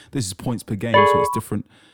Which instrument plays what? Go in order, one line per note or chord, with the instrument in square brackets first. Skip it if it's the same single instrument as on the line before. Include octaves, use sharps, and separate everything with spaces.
[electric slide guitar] G#4 A4 D5 [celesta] B5 C#6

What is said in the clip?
this is points per game, so it's different.